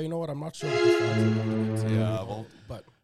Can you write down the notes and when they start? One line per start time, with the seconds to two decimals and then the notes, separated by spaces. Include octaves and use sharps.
0.59 F4 G#4 E5 F6 G#6 C7
1.01 A2